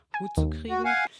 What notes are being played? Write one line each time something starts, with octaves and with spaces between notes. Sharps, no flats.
G#5
D#2
F#4
F5 F#5 G#5